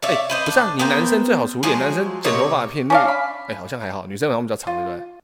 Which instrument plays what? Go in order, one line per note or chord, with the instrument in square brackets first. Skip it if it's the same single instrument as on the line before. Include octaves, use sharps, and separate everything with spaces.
[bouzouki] C#5 D5 E5
B4 C5 D#5
D4
B3 A#4 C5 G5
F3 F#3 G#3
C3 A#3 C#5 D#5
[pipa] C#4 D4 F5
B5
F4